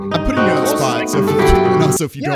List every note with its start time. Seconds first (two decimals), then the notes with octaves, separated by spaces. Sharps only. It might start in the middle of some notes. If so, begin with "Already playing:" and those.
Already playing: G2
0.11 D#4
0.37 C4 D#4 F#4
0.62 A3
0.88 B3
1.13 G2
1.27 A4
1.39 F#3 E4 G4
1.65 B2